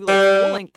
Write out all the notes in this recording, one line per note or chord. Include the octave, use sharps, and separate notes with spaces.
G3